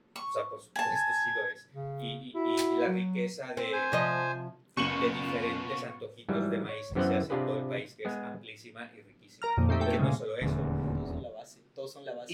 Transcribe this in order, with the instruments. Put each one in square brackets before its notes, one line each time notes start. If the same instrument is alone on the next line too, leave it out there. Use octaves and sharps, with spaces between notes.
[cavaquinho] C#6
G#5 A5
[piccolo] G#6
[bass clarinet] C#3
[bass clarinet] E4 [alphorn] F#4
[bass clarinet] F#3
[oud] C4
[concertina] C5 G#5
[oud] C3 F3 D#5
[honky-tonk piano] F#1 D#7 F#7 [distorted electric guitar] B2 A4 [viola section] B3 F4 [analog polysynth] C#6
[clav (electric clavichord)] G#2 E3 F#3 G3
C#5
F#2 E3 B3 C4 C5 F#5
C3 D4 F4 G4 G#4 B4
G#3 B3 G#4
[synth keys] A#4 A#5 F6
F2 A#2 D#3
A3 C4 D#4 G4
A3 G5
A#2 C#3 G#3
[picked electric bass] D#1 E2 [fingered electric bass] A#2 D3 A3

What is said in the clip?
o sea, por supuesto sí lo es, y, y- y la riqueza de, de diferentes antojitos de maíz que se hace en todo el país, que es amplísima y riquísima. Y Pero que- no solo eso, que todos son la base, todos son la base.